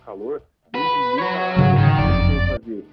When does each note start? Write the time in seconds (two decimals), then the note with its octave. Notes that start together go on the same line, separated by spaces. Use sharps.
0.75 B4
1.19 F#4 C#5
1.56 G#2 C#3 F#3
1.78 D#3
1.98 F#1 F2 D5